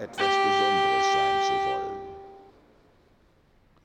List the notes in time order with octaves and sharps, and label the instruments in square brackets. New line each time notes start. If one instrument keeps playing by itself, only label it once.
[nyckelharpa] G4 G5